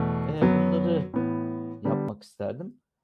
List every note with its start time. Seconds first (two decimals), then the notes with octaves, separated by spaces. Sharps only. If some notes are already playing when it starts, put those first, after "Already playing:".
Already playing: E2 B2 A3
0.41 F#2 F#3 B3
1.14 A2 E3 B3
1.85 D3 G3 B3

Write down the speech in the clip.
e, bunları yapmak isterdim.